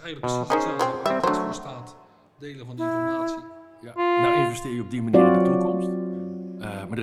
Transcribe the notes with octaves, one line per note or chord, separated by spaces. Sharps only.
B2
C#4 D#4 G#4 A#4 C5 D#5
F3 G#3 C4
G3 C4 E5
F#3 A3 D4 C5
E4
F4
F#3 C4 F4 F#4 D5